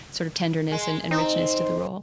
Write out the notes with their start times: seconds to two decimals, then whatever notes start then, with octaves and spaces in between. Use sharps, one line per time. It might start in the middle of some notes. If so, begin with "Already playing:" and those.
0.72 G#3
1.11 C4 D#4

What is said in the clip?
sort of tenderness and, and richness to the role.